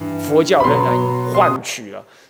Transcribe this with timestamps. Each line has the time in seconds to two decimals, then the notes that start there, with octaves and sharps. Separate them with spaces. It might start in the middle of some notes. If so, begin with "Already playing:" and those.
Already playing: G2 E3
0.60 B5
0.64 B2 F#3 C6
1.34 C6
1.41 D#6